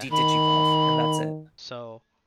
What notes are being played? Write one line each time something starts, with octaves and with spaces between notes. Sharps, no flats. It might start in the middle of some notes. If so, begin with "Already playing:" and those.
D#3 B5